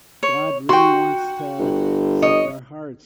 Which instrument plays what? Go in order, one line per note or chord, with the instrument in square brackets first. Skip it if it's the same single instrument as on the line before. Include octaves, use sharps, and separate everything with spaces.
[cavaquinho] C#5
[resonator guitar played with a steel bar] F#4 [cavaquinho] G5 C6
[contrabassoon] G1
[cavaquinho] C#5 [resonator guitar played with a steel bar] D#5